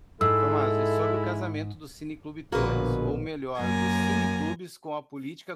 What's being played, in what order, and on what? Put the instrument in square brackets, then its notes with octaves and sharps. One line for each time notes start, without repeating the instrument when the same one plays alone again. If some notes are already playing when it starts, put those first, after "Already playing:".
[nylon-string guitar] G#2 [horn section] G#3 E4 [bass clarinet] A4 [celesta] E6
[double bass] A#1 [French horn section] B2 D3 [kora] A#3 [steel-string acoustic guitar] F#4 G#4 B4
[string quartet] F#2 A#3 G#5 A#5